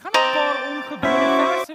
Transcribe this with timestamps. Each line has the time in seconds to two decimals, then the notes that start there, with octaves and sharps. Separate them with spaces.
0.14 C4 D#5 A#5 D6 A6
1.03 C#4 E4 F#4 C5 E5 C#6 D6